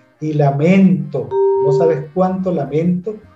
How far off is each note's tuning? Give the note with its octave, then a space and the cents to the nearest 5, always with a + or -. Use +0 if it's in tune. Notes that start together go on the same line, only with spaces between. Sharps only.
G4 +0 A#5 +0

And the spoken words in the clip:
y lamento, no sabes cuánto lamento